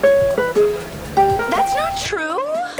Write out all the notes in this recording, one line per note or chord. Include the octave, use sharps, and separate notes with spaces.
C#5
B4
G#4
G4
A#4
G5